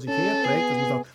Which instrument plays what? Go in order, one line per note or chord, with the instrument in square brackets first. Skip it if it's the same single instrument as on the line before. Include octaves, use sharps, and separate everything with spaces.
[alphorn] C#4 [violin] A4
[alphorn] B3 [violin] G#4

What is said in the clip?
sich herträgt, dass man sagt,